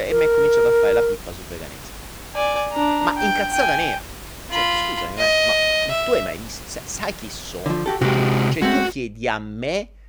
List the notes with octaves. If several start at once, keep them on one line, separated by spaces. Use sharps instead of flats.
A#4
D5 G#5
D4 A#5
G5
G5 G#5
F4 B5
D#5
E5
D3 F3
F#4 G4 A4
C3 G#3 F#4 G4
G#3 A3 C4 F#4